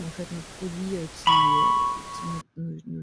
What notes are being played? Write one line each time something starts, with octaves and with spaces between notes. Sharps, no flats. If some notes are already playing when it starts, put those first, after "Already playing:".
B5 C#6